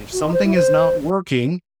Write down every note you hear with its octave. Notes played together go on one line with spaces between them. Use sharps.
F#4
D#4
C5
E4
C5